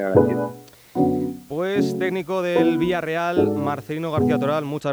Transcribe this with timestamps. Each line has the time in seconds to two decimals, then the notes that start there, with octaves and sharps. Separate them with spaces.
0.14 B2 A3 D4 G#4 B4
0.95 F#2 D3 F#3 B3
1.75 C#3 F#3 A3
2.56 E3 B3 E4 B4
3.36 G#2 G#3 D4 F#4 A4
4.17 B2 G#3 B3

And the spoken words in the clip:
agradecido. Pues técnico del Villarreal, Marcelino García Toral, muchas